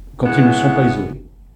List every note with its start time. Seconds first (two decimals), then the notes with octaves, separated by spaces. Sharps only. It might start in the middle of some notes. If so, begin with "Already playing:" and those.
0.23 C#3 E3 G#3 B3